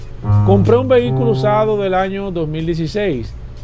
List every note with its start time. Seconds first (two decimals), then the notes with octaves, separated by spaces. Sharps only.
0.23 G#2
1.03 C3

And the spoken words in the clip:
compré un vehículo usado del año 2016.